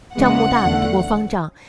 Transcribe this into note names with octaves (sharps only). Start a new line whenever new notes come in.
E2 C#3 E3 G#3 B3 F#5
E2 D3 A3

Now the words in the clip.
账目大的不过方丈，